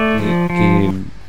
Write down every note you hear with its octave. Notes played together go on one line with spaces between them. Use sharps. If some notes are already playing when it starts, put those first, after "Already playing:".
Already playing: A3 D5
F3
F3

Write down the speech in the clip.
que, en